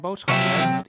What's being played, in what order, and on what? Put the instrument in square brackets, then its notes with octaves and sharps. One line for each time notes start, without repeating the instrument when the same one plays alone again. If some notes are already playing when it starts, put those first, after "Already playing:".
[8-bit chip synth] C3 F#3 [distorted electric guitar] F3 E5 [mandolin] G5 C#6
[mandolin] C4